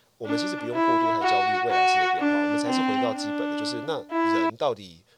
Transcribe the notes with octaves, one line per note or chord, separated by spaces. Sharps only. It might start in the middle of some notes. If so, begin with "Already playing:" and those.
D4
E4
F#4
F#4
D4
C4
D4
E4